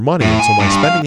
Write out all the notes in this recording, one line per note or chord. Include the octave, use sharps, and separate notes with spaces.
A2
G#5
G2
F5